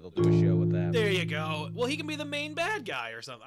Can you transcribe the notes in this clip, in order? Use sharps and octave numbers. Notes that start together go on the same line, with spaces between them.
A2 E3 D4 F4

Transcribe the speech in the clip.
They'll do a show with them. there you go. Well, he can be the main bad guy or something.